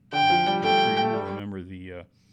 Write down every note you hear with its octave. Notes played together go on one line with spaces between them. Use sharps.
D3 G5
F3
G3
A3 G5
A3
G3